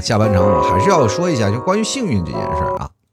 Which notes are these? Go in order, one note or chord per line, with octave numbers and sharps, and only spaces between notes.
C4 F#4 C5 E6
G#3 B3 C#4 D#4
A#4 C5 D#5 G#5
D#4
F#3 G4 E5 B5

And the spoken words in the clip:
下半场我还是要说一下，就关于幸运这件事儿啊。